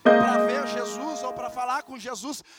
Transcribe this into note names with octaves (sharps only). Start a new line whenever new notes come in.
G#3 A#3 D#5 G6